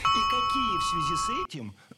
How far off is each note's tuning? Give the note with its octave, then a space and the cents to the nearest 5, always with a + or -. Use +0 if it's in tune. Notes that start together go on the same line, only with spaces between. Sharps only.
C#6 +0 E6 -10